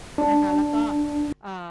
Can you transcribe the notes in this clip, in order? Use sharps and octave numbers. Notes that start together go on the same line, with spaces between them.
D4